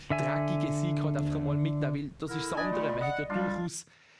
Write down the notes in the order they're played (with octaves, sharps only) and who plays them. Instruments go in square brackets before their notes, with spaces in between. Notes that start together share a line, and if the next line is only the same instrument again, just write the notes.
[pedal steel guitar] D3 E5 G#5
[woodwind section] D3 E4 A#4
[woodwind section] D4 G#5 [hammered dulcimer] D5 D#5 B5
[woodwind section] A#2 C#3 A3
[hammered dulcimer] D#5 [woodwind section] F#5
[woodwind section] G3 [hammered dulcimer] D4 F4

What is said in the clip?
dreckige Sieg halt einfach yeah. mal mitnehmen, weil das ist das andere. Man hat ja durchaus